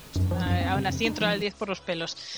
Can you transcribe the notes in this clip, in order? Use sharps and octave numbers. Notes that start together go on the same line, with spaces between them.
F#2
F3
F#2
C4
C#3
F2
D#4
F3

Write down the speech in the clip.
Aún así entro al 10 por los pelos.